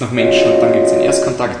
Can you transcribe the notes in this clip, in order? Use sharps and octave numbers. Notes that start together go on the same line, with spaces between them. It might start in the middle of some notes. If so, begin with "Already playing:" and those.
E2 C#4 F4 F#4 C#5 D#5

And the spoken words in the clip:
noch Menschen und dann gibt es den Erstkontakt